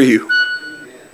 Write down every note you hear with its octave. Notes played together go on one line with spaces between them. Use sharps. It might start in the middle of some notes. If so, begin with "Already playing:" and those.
F#6